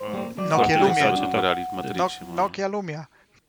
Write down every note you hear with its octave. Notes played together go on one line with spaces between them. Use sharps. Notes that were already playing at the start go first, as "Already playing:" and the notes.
Already playing: C5
G3 A#3
F#3 D5
F#5
A#3 D#4
G5
D#3 F#5
G3 D4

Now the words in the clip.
Nokia Lumia. Matrixie, no, Nokia Lumia.